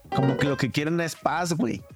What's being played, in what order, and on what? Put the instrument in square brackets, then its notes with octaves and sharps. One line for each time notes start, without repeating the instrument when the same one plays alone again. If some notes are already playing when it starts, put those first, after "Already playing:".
[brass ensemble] B2 F#3 A#3 [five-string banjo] G4
[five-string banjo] A#4
B4
B4
C5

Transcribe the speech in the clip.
Como que lo que quieren es paz, güey.